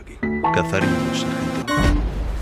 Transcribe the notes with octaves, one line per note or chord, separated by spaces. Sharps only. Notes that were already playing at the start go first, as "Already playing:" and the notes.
D2 B6
E3 A5 C#6
A#2 E3 C4 G6
D4 D5 C6 C#6 F#6 A#6